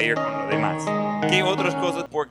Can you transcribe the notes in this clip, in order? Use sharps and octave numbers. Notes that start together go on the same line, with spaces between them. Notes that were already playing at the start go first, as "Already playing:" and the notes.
Already playing: D#3
C#4 D#5
D#3 C#5
G#3 D#5
D#3 F#5
C#4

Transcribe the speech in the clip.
ir con lo demás. ¿Qué otras cosas, por